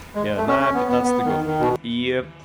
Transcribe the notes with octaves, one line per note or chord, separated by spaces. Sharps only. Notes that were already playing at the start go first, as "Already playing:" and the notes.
G#3
A3
C#4
C#4
B3
B3
B3
D#3
D#3
B2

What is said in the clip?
э, на 15 год. И